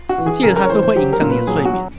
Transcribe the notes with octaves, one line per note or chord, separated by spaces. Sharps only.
F#4
E3
G#4
C#3 A#4
A#4
C#5
E3 C5
C5
F#3 G4
A#4
A#2
B4
F#3 G#4
F#4
F#3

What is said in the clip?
我记得它是会影响你的睡眠。